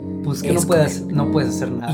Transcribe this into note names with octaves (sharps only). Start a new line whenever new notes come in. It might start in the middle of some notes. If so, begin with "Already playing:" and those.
Already playing: F#2 C#3 F3 D#4
F#2 C#3 F3
F#2 C#3 F3 D#4